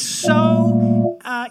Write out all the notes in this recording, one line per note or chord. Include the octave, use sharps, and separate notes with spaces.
A#2 G3 A3 A#3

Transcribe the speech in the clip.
so uh,